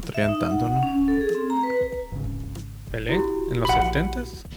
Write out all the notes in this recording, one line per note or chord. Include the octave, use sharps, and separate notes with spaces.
E5
D#4
F#5
F#5
C#4
A4
G#4
C4
A#5
B4
G#1 C#3
E4 F#4 G4
A#1 F#5 B5